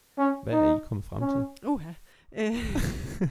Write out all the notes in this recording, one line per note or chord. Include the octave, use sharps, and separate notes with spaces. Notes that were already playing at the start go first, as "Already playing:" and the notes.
C#4
D#4
C#4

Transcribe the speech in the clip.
Hvad er I kommet frem til? Uha.